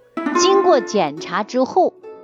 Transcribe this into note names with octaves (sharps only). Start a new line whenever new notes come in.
E4
D4
F4